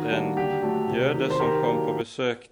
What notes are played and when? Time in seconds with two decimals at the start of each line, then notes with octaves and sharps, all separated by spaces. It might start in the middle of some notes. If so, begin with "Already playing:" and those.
Already playing: D#3 F#4
0.11 G3 A#3 D4
0.36 D3 G4
0.62 F#3 A3 D4
0.89 C3
1.14 D#3 F#3
1.30 C5
1.39 D#3 G4 A#4
1.66 F#3 A#3 D4